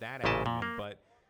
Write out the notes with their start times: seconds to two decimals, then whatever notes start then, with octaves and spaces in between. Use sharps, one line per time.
0.24 A1 A#2 C#3 E4 D#5 A5
0.46 A#2
0.62 A#3